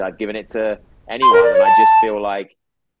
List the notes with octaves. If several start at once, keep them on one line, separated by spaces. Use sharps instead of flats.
C6
A#4
D5
C#5
A5